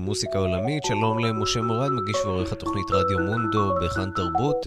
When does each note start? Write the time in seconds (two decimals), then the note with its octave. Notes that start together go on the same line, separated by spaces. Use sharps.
0.06 F#4
0.26 E5
0.32 F#4
0.45 E5
0.58 C#5
0.65 F#5
0.84 F#4 A5
0.96 A5
1.03 B5
1.10 C#5
1.23 E6
1.36 F#4
1.43 E6
1.62 F#4 E6
1.88 F#4 E6
2.14 C#5 C#6
2.40 E4
2.66 E4 C#6
2.92 B4 E6
3.18 E4 F#6
3.32 F#6
3.37 E6
3.44 E4
3.57 C#6
3.70 C#5
3.76 E6
3.96 E4 F#6
4.15 E6
4.22 E4
4.35 F#5
4.48 B4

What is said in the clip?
מוסיקה עולמית. שלום למשה מורד, מגיש ועורך התוכנית רדיו מונדו בכאן תרבות,